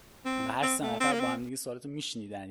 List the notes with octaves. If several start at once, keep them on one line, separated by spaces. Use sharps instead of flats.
C4
C4
A3
C4
A#3
C4